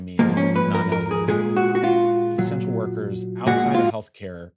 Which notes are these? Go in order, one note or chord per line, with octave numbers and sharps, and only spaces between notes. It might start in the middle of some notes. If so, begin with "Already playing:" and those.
G#2 F3 G#3 A#3
C#4
B4
A#4
A#4
G#4
A#2 G#3 G#4
F#4
F#4
F4
A#2 F#3
A#2 G#3 F#4
F4